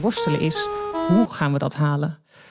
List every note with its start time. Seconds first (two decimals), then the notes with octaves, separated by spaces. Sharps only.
0.17 A#4
0.55 G#4
0.93 E4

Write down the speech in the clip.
worstelen is hoe gaan we dat halen?